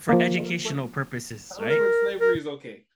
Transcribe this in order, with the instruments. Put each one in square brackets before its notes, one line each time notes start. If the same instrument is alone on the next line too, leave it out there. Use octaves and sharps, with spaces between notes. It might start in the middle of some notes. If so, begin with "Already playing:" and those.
[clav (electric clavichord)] F3 A#3
[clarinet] A#4
A#4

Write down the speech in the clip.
For educational purposes, Tell us right? when slavery is okay.